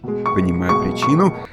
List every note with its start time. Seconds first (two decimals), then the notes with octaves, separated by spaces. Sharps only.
0.03 B2 G#3
0.26 C#6
0.69 B2 G#3 C#6
1.02 C#6